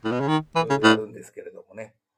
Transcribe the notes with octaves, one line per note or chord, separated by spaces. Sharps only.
A2
B2
C#3
D#3
E3
C#3
A2